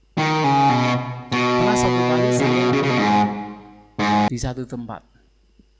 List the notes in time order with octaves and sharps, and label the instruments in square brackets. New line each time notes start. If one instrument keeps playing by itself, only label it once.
[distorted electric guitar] D#3
C#3
B2
B2
C#3
B2
C#3
C#3
B2
G#2
G#2